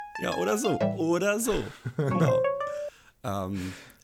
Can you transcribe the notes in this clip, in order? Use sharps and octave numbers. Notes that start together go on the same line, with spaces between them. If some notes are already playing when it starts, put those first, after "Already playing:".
Already playing: G#5
A5
G#5
F#5
F5
A2 E3 G3 E5
A#2 F3 C#5
C5
C#5
D5